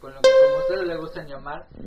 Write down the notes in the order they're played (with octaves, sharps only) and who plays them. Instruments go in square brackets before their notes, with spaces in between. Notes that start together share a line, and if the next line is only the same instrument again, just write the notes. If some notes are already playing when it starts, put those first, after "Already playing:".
[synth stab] C5